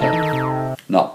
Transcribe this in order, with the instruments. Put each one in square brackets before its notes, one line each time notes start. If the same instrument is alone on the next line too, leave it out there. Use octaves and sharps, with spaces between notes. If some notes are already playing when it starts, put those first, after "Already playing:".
[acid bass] C3 [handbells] D#4 A4 D#5 A5
[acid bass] E3
D#3
C3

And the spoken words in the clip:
No, not